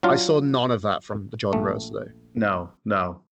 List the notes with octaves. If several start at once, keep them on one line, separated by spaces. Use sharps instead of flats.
F#3 D4 F4
A#1 A3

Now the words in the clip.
I saw none of that from the Jordan Rhodes today. No, no.